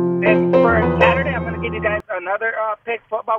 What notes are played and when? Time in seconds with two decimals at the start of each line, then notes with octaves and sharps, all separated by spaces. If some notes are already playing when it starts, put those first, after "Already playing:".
Already playing: C3 F3
0.26 F3 C4 C5
0.53 C4 C5
0.68 E2
0.82 B3 B4
1.01 C5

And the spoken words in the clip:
then for Saturday, I'm going to give you guys another uh, pick football.